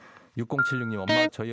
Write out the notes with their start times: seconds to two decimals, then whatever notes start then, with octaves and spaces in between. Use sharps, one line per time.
0.59 F6
1.09 D#4